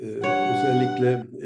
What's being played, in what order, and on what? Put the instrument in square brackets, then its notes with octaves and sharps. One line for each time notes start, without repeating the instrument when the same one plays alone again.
[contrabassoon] G2 [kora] C#5 [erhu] F#5